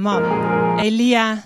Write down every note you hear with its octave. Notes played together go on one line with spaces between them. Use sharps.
A#2 F3 G#3 A#4
G#4
A#4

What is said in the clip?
man. Elia